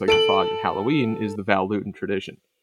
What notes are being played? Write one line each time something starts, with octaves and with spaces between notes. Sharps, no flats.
A4 D7 F#7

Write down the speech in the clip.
like The Fog and Halloween is the Val Lewton tradition.